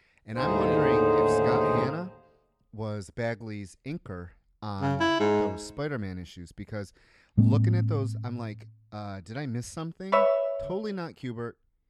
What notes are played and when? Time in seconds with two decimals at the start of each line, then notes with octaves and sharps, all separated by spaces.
0.35 D#2 A2 D3 D#4 G#4 C5
4.81 C#3
5.00 E4
5.19 G#2
7.37 A2 G#3 A#3 C4
10.12 B4 C#5 E5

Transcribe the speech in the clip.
And I'm They did. wondering if Scott Hanna was Bagley's inker on those Spider Man issues because looking at those, I'm like, uh, did I miss something? Totally not Kubert.